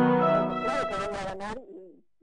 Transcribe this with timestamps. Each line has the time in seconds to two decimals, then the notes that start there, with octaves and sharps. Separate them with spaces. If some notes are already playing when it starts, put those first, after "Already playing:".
Already playing: D#3 F#3 B3
0.20 E5
0.51 E5